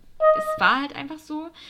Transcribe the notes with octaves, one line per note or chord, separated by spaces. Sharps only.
D#5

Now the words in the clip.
Es war halt einfach so,